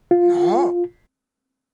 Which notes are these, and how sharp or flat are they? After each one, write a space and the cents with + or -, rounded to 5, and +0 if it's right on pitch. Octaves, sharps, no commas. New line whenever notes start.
F4 +5